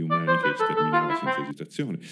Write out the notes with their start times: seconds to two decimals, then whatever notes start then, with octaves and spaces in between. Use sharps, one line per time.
0.10 D5
0.27 C5
0.43 B4
0.60 A4
0.76 A4
0.93 F4
1.10 E4
1.26 C4